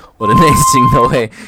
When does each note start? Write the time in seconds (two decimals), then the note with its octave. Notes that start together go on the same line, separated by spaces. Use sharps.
0.21 C6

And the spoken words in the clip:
我的内心都会